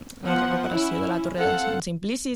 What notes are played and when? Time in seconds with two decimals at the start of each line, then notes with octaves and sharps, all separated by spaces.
0.24 F3 B3 F#5
0.73 C#4 E4
1.36 C4 A4 F5 F#5